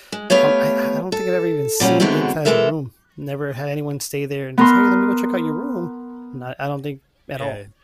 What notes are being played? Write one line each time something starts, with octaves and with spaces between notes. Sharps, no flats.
G#3
A3 B3 G4 C#5 F5
A4
A#2 F#3 G3 C#4
D3 E3 F#3 G#3 B3 C4
E3 F3 G#3 A4 A#4 E5
B3 A#4 C6